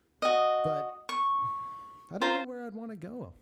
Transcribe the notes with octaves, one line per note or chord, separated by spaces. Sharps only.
F#4 D#5
C#6
F4 C5 A#5